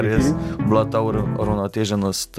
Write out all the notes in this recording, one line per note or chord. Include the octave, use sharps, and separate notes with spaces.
B1 E2 E3 G#3
B2 D3 G3 C#4
A2 C#3 C#4
G#1 B2 G3
C3 E3 A3
A#1 F#2 F3